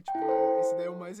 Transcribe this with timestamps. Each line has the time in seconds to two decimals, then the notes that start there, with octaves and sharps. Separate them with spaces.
0.08 G5
0.15 E4
0.22 A4
0.29 C5